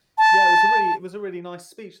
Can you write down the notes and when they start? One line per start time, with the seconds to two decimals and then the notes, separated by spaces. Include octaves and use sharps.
0.18 A5